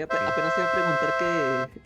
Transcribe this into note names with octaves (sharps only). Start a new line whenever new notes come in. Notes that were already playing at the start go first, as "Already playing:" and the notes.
C5 E5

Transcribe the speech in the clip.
Apenas te iba a preguntar que,